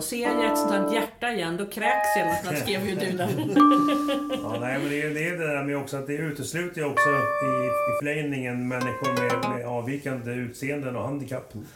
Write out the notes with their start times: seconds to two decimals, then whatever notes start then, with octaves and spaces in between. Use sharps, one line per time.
0.25 D4 E4 A4 F5
1.80 D#5 G#5
3.56 D4 D6
6.97 D5 C#6 D6 A6
8.81 C5
9.04 C#5
9.17 B4
9.30 C4
9.43 G#3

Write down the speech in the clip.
Ser jag ett sånt här hjärta igen, då kräks jag. Något skrev ju du där. Ja, nej, men det är, det är det där med också att det utesluter ju också i, i förlängningen människor med, med avvikande utseenden och handikapp.